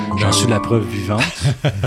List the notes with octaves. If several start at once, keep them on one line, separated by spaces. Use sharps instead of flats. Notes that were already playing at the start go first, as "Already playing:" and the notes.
Already playing: G#2 E3 A3 B5
C6
D4 D6
C#6
A#2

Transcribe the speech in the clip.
J'en Ben suis oui. la preuve vivante.